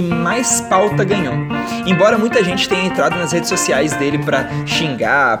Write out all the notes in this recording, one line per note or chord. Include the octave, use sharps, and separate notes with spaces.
A#3
F4 A#4
A#3
F4 A#4
D3
A#3 D4 F4
D3
A#3 D4 F4
A#3
F4 C5
A#3
F4 C5
C4
G4 A#4
C4
G4 A#4
A#3
D4 F4 C5
A#3
D4 F4 C5
D3
A#3 D4
D3
A#3 D4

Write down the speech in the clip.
mais pauta ganhou. Embora muita gente tenha entrado nas redes sociais dele pra xingar,